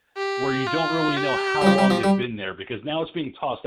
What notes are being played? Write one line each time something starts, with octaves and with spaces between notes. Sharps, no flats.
G4
F4
G4
G3
F3
G3
F3
G3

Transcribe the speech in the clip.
where you don't really know how long they've been there because now it's being tossed